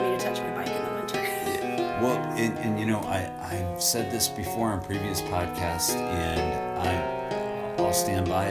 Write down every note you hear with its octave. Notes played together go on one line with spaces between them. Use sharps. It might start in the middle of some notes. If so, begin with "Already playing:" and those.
Already playing: B2 C5
G#3 B4
G#3 A4
G#3 G4
G4
B2
F4
D#3
D#3
B3
F3
C#3 F#4
F#3
D#3 G#4
G#4
A4
B3
A#4
B2 G#4
F#3 A4
C3 A#4
G#3
F3
F3